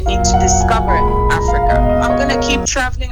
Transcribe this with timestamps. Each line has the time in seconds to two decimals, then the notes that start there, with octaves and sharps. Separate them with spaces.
0.06 A#2 F#3 F5
0.34 F#5
0.60 G#5
0.87 A#2 G#3 B5
1.08 B5
1.28 A#5
1.48 F5
1.63 F5
1.69 B2 G#3 D#5
1.84 F5
1.89 D#5
2.10 C#5
2.30 A#4
2.50 F#3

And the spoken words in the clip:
need to discover Africa. I'm going to keep traveling,